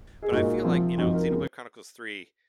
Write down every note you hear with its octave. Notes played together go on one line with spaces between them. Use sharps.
G#4
A#2 G#3 D#4 F#4
C3 F3 C4
F3 C4 D#4 F#4
A#4
C#3